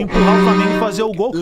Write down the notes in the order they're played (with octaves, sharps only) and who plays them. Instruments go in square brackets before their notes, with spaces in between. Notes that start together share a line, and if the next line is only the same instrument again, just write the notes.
[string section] F#3 G3 D#4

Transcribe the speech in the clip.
empurrar o Flamengo e fazer o gol.